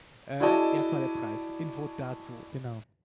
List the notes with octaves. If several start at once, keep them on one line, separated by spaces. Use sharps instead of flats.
E4 F#4 G#4 D5 D#5 A5